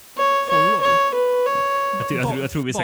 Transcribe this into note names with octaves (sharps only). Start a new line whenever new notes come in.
C#5
C#5
C#5
B4
C#5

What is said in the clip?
horror. Jag, tror- jag, tror- jag tror vi Bara.